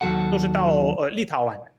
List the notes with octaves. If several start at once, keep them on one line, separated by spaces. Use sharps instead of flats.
D#2 C3 F#3 F#4 A4 F#5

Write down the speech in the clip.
都是到呃立陶宛，